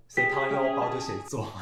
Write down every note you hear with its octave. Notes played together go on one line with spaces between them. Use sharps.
G4 G#4 B6
C#4 G5
A5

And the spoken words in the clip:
谁掏腰包就谁做，